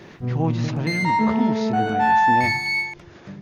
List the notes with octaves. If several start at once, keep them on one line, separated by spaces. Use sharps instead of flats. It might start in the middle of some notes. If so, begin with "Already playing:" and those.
B2
A#2
D#3
C7
A#5
A3
F#5
A5
C#7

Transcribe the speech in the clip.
表示されるのかもしれないですね。